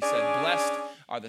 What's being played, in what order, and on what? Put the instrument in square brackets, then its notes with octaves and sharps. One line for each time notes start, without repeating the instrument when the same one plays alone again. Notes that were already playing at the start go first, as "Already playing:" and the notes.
[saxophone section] C#4 D4 G#4 D5